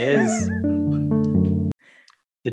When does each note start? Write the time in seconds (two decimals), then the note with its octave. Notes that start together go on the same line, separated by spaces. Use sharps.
0.16 A3
0.39 F#2
0.64 D4
0.87 D3
1.11 A3
1.35 F#2